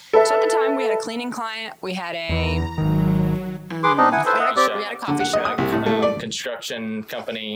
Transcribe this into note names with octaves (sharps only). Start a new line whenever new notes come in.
A4 B4 E5
E2 E3 A#5
G#1 D#3 F#3
G#4 B4 C6 D6
C4 D4 D#4 D#5
E4 F#5 G#5
A4 B4 C5
D#5 E5 F#5
C4 G4 D5
D3
F#5
D#5
D#6
C2
A2
A3
D5